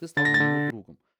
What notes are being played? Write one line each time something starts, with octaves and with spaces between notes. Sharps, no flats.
D3 A6
A#6
A6
D3